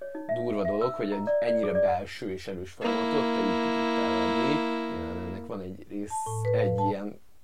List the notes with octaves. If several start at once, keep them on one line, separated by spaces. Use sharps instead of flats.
C#5
D#4
E5
E5
E6
A#5
D5
D5
G#4
D5
A#3 E4
A5
A2
B4
F5
A5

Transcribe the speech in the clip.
durva dolog, hogy egy ennyire belső és erős folyamatot te így ki tudtál adni. Nyilván ennek van egy rész, egy ilyen